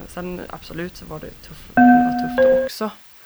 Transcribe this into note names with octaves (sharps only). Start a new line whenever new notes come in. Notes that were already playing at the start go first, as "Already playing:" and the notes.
B3
C5